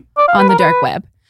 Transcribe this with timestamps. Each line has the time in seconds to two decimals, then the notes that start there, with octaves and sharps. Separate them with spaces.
0.18 D5
0.28 F5
0.39 B4
0.49 A#4
0.59 B4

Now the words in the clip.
on the dark web.